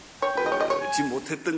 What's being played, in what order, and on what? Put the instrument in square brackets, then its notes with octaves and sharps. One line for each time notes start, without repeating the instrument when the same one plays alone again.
[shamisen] C#5 [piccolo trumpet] G5
[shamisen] B4
D#5
C#5
D#5
C#5
[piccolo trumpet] G#5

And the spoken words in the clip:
어, 지 못했던